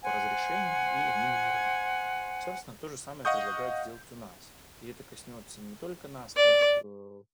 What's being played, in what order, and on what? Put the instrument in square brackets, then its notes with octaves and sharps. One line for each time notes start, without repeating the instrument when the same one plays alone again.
[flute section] C5 F#5 G#5
[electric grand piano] D#5 F5 F#5 C#6 D#6 G6
[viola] D5